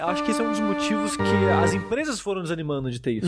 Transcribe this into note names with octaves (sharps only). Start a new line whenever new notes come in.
D4
G2 A#4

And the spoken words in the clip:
Acho que esse é um dos motivos que as empresas foram desanimando de ter isso.